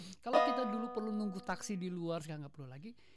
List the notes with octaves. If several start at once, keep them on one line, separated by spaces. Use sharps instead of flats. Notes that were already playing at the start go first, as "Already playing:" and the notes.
B3 D#5 F5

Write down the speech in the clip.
Kalau kita dulu perlu nunggu taksi di luar, sekarang nggak perlu lagi.